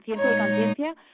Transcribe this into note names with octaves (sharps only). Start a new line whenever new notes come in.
A#2 G#3 D#4 C#5